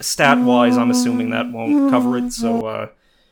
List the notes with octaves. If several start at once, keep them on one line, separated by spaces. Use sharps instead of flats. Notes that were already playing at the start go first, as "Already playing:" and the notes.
B3
D4
C#4
C4
B3
A#3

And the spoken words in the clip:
stat wise, I'm assuming that won't cover it. So uh,